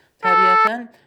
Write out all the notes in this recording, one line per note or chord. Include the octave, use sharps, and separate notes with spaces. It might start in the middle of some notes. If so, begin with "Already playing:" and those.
A4